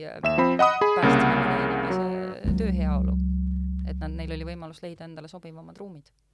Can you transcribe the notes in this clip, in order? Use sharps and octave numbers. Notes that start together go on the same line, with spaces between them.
D#2 E5 E7
F3 C4 B5
D#5 F#5 B5 D#6
G#4 B5
C2 C#3 A#3 F#5
F#3
C#2 F#3